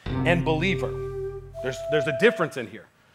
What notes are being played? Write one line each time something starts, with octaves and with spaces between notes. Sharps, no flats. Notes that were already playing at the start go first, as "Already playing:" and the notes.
F#1 C3
G4
E5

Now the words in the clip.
and believer. There's, there's a difference in here.